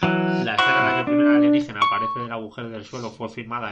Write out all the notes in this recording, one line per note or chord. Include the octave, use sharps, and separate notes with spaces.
E3 F#3
E4 F#4 C5 F#5 C#6
D4
C#6